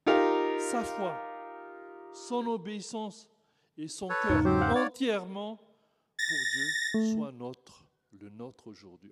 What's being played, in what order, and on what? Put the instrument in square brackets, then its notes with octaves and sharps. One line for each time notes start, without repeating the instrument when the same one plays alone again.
[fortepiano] D#4 F4 G4 A#4 F5
[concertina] A4 B4 C#5
[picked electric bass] E2 G#2 C#3 [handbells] D#4
[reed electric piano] F#3 [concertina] C4 G4 C5
[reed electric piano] F5 F#5
[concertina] C#5 D5
[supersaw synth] A6 A#6
[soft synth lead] A3